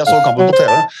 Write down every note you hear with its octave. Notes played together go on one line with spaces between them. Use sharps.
F5
F#3
C5
A5